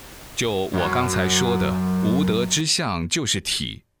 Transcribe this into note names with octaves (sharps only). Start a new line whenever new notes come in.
F#2 F#3